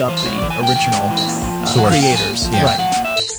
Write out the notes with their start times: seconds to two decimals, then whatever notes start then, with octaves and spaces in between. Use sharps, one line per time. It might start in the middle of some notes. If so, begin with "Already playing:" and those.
0.08 E3 C5
0.25 G#2 C#5
0.38 E3 D5
0.50 G#5
0.60 G#2 G5
0.75 E3 G5
0.93 G#2
1.10 E3
1.26 A#2
1.44 F3
1.60 A#2
1.77 F3 F#5
1.91 A#2 F5
2.02 G5
2.11 F3
2.16 G#5
2.28 A#2
2.44 F3
2.54 G5
2.62 A#2
2.78 F3 F#5
2.96 A#2
3.05 E5